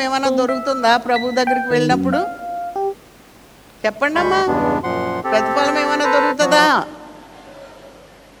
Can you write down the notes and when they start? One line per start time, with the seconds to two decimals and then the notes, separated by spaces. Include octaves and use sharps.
0.25 C4
0.49 E5
1.16 B6
1.47 G5
1.71 D#3
1.91 F#2
2.13 F5
2.76 G4
4.15 D2 G3 G#3 B5 C#6 G6
4.47 E2 G2 C#3 G#3 B3 D4
4.83 F#2 A#2 F3 F#5 C6
5.24 C4 G4 A4
6.04 A4 B4 C5 A5 A#5
6.41 F3 F#3 F#4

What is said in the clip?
ఏమైనా దొరుకుతుందా ప్రభు దగ్గరికి వెళ్ళినప్పుడు? చెప్పండి అమ్మా ప్రతిఫలం ఏమైనా దొరుకుతుందా?